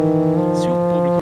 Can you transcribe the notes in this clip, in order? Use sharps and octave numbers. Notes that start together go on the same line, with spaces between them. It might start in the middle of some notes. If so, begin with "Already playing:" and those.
Already playing: D#3 E3
F3